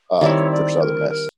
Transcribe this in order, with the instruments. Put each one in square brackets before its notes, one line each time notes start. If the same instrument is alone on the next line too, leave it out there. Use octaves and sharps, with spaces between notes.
[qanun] D#3 G3 C4 E4 [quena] C#5
[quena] D5
A#4
A#4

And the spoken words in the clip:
uh, for Southern Miss.